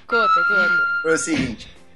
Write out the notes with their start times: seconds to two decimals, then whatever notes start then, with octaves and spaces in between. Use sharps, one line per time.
0.12 F6
0.23 E6
0.38 F6